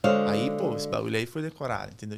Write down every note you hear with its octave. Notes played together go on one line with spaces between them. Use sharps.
D3 G#3 F#4 C5 C#5 F5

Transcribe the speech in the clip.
Aí, pô, esse bagulho aí foi decorado, entendeu?